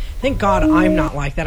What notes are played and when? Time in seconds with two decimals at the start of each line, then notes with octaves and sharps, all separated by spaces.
0.23 G2
0.46 D#5
0.62 D#4
0.82 D#5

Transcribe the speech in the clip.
thank God I'm not like that.